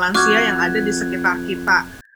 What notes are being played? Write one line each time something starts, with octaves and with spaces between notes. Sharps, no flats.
F2 F#4 C#6 D6 F6 F#6 G#6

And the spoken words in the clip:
lansia yang ada di sekitar kita.